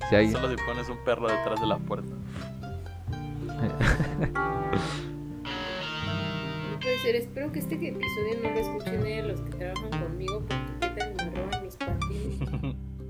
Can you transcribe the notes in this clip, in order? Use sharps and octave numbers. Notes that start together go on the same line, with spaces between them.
C5 G#5
B4 D#5
A#4 C#6
E4 A#4 C6 C#6
A5
D3
E3 C#4 G4
C#3 F#3
D#3 A#4
C5
C6
D4
F#3
C6
D#3
D6
C3
F4
F#5
G5
C2
F#5
C#4
D6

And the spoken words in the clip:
Si hay- Solo si pones un perro detrás de la puerta. No puede ser. Espero que este episodio no lo escuchen eh, los que trabajan conmigo porque qué tal y me roban mis patines.